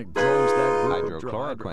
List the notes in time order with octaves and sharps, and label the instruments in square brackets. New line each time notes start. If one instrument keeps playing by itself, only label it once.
[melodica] D#4 F4 [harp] G#4 B4